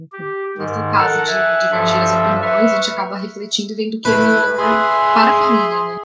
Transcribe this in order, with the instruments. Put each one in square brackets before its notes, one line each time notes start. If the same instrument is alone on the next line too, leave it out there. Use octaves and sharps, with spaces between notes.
[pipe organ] G4
G#2 D#3
A4 A#4 F#5 A5 A#5
E5 G#5 F#6
G2 F3 A4 E5
B4 E5 C#6 F6
[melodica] A3 E4 [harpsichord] B4
[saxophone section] G#4 [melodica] E5 C6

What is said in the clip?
Assim. Nesse caso de divergir as opiniões, a gente acaba refletindo e vendo o que é melhor para a família, né?